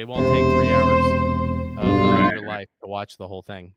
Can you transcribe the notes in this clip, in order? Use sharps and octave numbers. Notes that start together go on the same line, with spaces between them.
E1 C3 C5
B1 G2 F4